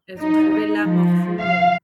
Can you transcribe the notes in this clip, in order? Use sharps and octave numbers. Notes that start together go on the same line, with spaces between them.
D#4
F3
F5